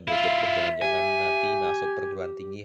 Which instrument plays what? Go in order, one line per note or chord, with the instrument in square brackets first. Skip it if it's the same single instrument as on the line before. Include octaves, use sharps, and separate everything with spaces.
[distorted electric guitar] E4 F4 [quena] E5 [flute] F5
[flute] G4 [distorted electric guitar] G#5